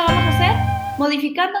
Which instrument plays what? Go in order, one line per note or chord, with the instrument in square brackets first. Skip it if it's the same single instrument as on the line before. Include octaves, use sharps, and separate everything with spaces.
[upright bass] F2 D4 [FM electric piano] A2 [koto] C5 C#5 D#5 [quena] G5